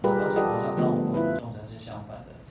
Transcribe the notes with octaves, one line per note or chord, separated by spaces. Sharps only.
G3 F4 G4 G#4 A#4 B4
F4 G4 A4 D5 D#5 F#5
D3 F3 A3 B3
E4 F4 B4